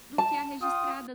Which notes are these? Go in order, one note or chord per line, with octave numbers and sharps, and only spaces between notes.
A5
F4 G5 D#6